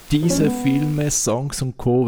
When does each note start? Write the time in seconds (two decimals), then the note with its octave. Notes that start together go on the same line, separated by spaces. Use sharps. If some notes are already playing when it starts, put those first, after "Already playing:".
0.23 F3
0.30 C#4
0.38 G#3
0.45 B3